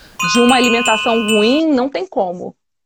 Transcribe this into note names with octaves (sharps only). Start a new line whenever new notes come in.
C6 D#6 F#6 D#7 F7
F7 G7
E7 F#7
D#7 F7
E7 F#7
E7 F#7